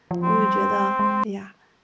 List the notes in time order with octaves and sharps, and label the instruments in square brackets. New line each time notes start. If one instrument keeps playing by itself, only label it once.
[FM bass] F3
[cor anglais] C4
[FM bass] G3
G#3
G#3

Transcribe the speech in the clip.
我就觉得哎呀，